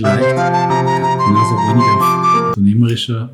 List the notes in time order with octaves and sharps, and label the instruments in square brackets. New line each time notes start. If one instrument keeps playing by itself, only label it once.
[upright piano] C3 [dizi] E5
[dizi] C5
[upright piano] F3 [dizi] F5
[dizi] A5
[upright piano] C3 [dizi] A#5
[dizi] A#5
[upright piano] C3 [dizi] A#5
[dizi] C6
[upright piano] F3 [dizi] C6
[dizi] A#5
[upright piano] C3
[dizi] C6
[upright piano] F3 [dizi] D6
[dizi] D6
[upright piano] A#3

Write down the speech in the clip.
leicht. Genauso wenig auf unternehmerischer,